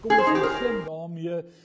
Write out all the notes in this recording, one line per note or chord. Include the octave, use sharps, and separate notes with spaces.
G#4
C5
D#4
G4
A#4